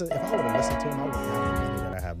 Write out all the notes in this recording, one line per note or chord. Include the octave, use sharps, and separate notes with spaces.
A#3 C#4 E4 E5
E5
E5
B2 G#3 C#4 F#4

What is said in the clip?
If I would have listened to them, I wouldn't have the money that I have